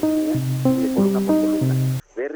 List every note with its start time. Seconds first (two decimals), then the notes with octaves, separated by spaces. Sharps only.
0.03 D#4
0.35 C3
0.65 C4
0.98 G3
1.29 D#4
1.61 C3